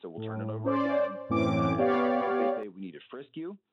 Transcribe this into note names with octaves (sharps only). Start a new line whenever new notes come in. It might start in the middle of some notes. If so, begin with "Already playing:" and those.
A2
C#4 C5 D5
F#2 A2 E3 C4 C#4 D6
B3 G4 C#5 D5 F5